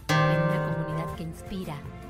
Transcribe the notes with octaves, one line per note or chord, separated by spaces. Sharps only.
D#3 G4 C5 D5